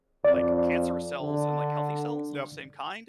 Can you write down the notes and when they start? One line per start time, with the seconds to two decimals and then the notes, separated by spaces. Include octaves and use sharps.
0.25 F2 D5
1.20 D3